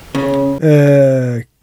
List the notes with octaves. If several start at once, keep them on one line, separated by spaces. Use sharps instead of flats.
C#3